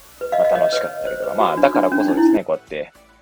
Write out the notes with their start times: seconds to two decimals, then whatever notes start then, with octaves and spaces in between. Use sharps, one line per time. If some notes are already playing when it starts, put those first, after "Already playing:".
0.21 B4
0.32 D#5 F5
0.44 D#5 F5
0.55 C#5 D#5
0.73 B4 C#5
1.07 C5
1.23 B4
1.40 F#4
1.57 D4
1.75 D4
1.92 C#4
2.00 D4
2.08 D#4
2.17 E4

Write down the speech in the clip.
まあ楽しかったりとか、まあだからこそですね、こうやって、